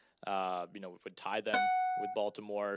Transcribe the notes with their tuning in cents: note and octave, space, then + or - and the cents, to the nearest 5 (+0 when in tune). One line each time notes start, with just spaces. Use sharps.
F#5 +0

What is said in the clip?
uh, you know, would tie them with Baltimore.